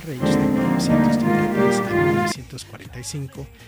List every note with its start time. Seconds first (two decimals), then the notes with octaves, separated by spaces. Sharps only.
0.20 D#2 D3 F3 G#3 C4
0.54 D#2 D3 F3 A#3 C4
0.88 D2 D3 G3 A#3 D#4
1.22 G#2 D#3 A#3 F4
1.55 A#2 G3 A#3 G4
1.89 G2 D#3 G#3 F4